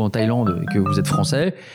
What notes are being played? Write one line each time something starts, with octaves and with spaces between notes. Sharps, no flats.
E5
E3
G3
D3
D#3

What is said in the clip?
en Thaïlande et que vous êtes français,